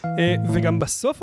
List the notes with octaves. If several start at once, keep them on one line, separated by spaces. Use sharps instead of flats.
E3 F5
A2
A2